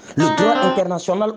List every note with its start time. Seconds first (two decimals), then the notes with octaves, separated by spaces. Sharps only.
0.20 D#4
0.38 D4
0.55 C4